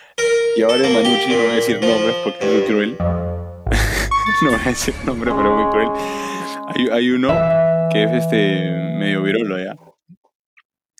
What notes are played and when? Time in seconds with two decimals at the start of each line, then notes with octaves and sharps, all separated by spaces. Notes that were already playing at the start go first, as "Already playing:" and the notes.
0.18 A#4
0.69 A4
0.84 A#3
1.05 G4
1.30 A#2
1.82 F3
2.41 G2
3.00 F2
3.67 G#1
4.11 C#6
4.26 A6
5.26 G#3 C#4
7.29 E3 E5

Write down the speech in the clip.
Y ahora en Manucci, no voy a decir nombres porque es muy cruel. no voy a decir nombres, pero muy cruel. Hay, hay uno que es este medio virolo ya.